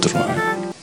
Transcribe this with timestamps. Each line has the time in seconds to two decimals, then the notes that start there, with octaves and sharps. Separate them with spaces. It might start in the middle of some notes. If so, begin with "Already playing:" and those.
Already playing: E3 F3 G3 A3
0.14 F5
0.27 G4
0.36 F3 A4
0.47 G3
0.57 F3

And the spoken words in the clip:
들어와요.